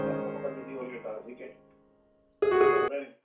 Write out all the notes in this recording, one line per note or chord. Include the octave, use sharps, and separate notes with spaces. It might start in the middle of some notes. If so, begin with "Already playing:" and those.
Already playing: D#3 G#3 C#4 C5
G#4
F#4
G#4